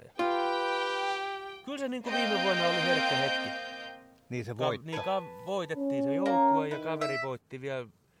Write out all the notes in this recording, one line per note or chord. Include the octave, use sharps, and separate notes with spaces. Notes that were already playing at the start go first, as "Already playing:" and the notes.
F4 G4 B4 G5
A#3 C4 D#5 F5 G5 G6
B4 G#5 A5
C#4
A#3 A#5
D#3 E4 B4
E5